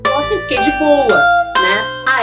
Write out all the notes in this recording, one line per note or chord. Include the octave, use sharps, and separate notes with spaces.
D5
G4
F5
C5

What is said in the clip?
assim, fiquei de boa, né? Ah,